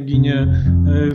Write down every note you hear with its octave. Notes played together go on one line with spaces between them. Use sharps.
C3
F1
F2